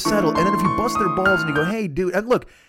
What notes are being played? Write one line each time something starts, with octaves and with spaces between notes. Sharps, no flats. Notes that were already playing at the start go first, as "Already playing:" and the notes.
E3 A3 D4 C#6
C6
C#6
D#6
F6
G6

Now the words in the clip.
settle. And then if you bust their balls and you go, hey, dude, and look,